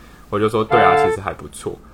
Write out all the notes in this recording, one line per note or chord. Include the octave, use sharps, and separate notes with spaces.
D3 A4 F5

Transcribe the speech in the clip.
我就说：“对啊，其实还不错。”